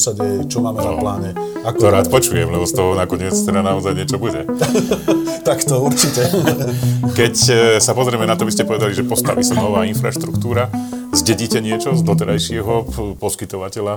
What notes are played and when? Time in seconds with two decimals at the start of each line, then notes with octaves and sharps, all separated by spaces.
0.20 B3
0.39 D3
0.58 B3
0.78 D4
0.98 B3
1.17 F3
1.36 G#4
1.56 E4
1.75 F4
1.95 B3
2.15 F4
2.33 B2
2.54 E3
2.74 C3
2.93 E3
3.12 C3
3.32 G#3
3.51 G#3
3.71 D3
3.90 D3
4.09 C3
4.29 E4
4.49 B3
4.69 B3
4.88 C2
5.08 E4
5.27 E4
5.46 E4
5.67 D3
5.86 B3
6.06 D3
6.24 F3
6.45 B3
6.64 B2
6.83 B2
7.03 B3
7.22 A3
7.42 B2
7.62 A3
7.81 B2
8.01 G#3
8.20 F3
8.40 G#3
8.59 D4
8.78 B2
8.97 B2
9.18 B2
9.37 B3
9.57 A3
9.76 A3
9.95 C3
10.16 E3
10.34 G#2
10.54 G#2
10.73 B3
10.93 B3
11.13 D4
11.32 E3
11.51 A3
11.72 F4
11.91 E3
12.11 E2
12.29 E2
12.50 E2
12.69 C3
12.88 C2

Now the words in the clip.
sa deje, čo máme no, na pláne. Ako to rád počujem, lebo z toho nakoniec teda naozaj niečo bude. tak to určite. Keď e, sa pozrieme na to, vy ste povedali, že postaví sa nová infraštruktúra zdedíte niečo z doterajšieho poskytovateľa